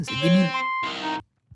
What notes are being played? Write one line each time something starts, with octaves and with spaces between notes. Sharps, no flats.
C4
C#5
C6
C2 D#3
D#4